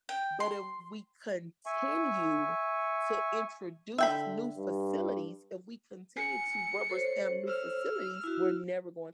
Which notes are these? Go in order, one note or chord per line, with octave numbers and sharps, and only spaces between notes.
G5
C6
E5 G#5 C#6
D3 E5 G5 B5
G2
G#5 C#7
A4 C5 C#5
E6 F6
E4 F#4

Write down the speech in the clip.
But if we continue to introduce new facilities, if we continue to rubber stamp new facilities, we're never going